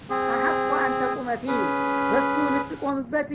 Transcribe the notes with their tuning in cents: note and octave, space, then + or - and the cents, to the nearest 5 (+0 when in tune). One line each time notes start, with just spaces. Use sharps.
C4 +0 G#4 -20 C5 +0
C#4 +10 G#4 +10 B4 +0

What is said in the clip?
አሐቆ አንተቁመ ፊህ በሱ ልትቆምበት